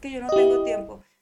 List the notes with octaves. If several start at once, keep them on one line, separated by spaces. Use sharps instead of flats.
E4 G4 D#5